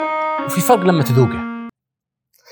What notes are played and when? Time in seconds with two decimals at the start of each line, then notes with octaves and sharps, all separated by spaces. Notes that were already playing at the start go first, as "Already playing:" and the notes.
Already playing: D#4
0.38 C#4
1.01 A#3